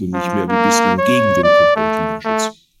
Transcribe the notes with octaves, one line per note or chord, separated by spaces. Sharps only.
F3
A#3
C#5
D5
A3
A3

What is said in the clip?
und nicht mehr wie bislang Gegenwind kommt beim Klimaschutz.